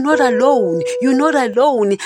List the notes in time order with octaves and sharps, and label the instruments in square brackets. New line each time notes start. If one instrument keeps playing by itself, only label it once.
[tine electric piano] B4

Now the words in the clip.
not alone. You're not alone.